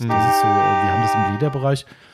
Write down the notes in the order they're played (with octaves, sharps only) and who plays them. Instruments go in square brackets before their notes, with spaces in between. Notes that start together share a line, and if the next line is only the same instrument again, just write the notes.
[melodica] D#4 G4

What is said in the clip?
Das ist so, äh, wir haben das im Lederbereich.